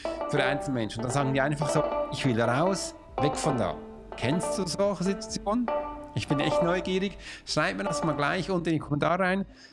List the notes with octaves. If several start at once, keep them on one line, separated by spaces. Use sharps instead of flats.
E4
D4
G3
A3
G3
A3
D4
E4
D4
E4
D4
A3
E4
D4
E4
C4
C4
C4
A3
A3
A3
A3
D4
A3
D4
D4
C4
D4
E4
D4
D4